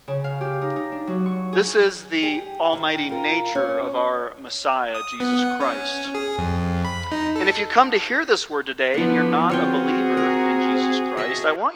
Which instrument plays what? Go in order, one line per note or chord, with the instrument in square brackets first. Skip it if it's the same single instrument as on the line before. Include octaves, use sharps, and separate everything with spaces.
[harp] C#3
F5
G4
D#4
D#4
D4
F#3
C#6
G#4
[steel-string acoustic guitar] G4 G#4
D#3
F4 A#4
C#4
[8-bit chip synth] D#6
B3
F#5
C#4
G#4
F2
B5
D#4
A4
[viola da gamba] F3 B3 B4 [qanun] D4 E4
[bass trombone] C4 [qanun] F4 C#5 G5 [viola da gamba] F#4 G#4
[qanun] A#4
D#5 E5 A5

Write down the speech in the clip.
This is the almighty nature of our Messiah, Jesus Christ. And if you come to hear this word today and you're not a believer in Jesus Christ, I want